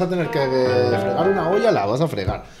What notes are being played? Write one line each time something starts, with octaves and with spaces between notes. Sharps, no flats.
A#3
G#2 B3
G3 E4
G4 G#4
C5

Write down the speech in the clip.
a tener que eh, fregar una olla, la vas a fregar.